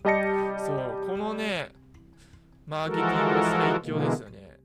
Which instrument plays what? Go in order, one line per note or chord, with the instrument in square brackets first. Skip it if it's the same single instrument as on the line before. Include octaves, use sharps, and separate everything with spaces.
[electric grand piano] G3 G4 D#5 A5 A#6 C#7
[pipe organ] E3 F3 G#3 F#4 A4 A#4
B2 D3 E3 G#3 A#3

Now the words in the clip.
そう、このね、マーケティングは最強ですよね。